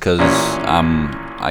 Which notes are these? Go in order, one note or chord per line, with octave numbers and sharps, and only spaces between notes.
A1 A#2 E3 C#4